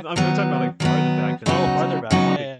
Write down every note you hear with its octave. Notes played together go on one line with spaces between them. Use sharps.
D#3 F#3 B3
D#3 F#3 B3
C#3 F#3 B3 D#4 F#4
C#3 F#3 B3 D#4 F#4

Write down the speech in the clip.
I'm, I'm I'm talking about like farther back than. Oh, that. It's farther like back, floppy yeah, yeah.